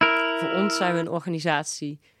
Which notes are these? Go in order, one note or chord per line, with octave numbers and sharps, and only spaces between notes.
E4 A#4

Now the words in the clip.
voor ons zijn we een organisatie